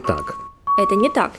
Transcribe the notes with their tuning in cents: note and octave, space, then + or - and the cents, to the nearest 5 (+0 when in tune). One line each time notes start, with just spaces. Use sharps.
C#6 -5
C#6 +25